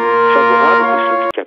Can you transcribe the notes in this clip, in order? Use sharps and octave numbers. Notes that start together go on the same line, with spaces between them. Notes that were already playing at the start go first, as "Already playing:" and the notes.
Already playing: A#3 F4 A#4
F4 C#5 F5